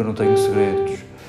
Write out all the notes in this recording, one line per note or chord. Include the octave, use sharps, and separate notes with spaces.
G4
G4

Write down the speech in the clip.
eu não tenho segredos.